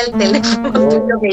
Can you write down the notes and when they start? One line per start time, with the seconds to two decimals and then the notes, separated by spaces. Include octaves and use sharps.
0.13 A3
0.42 A#3
0.72 A3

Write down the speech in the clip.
el teléfono tuyo, que